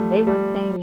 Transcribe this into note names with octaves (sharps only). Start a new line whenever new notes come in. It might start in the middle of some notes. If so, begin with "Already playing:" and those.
Already playing: F3 G3 A3
G3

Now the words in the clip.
and they weren't saying